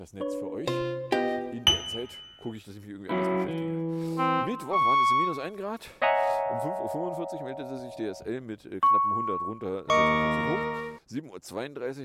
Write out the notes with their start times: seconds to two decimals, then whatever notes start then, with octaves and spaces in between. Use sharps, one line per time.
0.20 D4 B4 C#5
0.67 C3 F4 C5
1.12 B3 F4 G4 B4 D#5 G5
1.67 F#7
3.09 F#3 C#4 E4
3.48 E3
4.18 C4
4.71 C#6
6.02 C#5 D#5 E5 F#5 G#5 A#5
8.83 C#6
9.90 D#2 A#4 D#5 C#6 D6 C#7